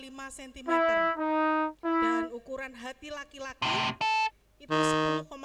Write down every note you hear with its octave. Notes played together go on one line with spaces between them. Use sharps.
E4
D#4
E4
A2 C3
A4
D#3